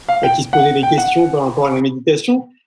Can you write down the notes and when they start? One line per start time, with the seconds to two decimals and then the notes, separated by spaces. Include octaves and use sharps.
0.08 F5
0.24 G5
0.53 F#5
0.83 G5
0.98 F#5